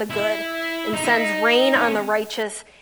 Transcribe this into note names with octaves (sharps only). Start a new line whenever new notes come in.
E4
D#4
E4
D#4
C#4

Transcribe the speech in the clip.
the good, and sends rain on the righteous